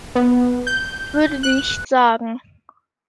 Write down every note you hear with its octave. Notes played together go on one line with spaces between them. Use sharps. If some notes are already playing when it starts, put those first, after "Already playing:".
B3
G6
F#6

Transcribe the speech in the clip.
Ich würde nicht sagen.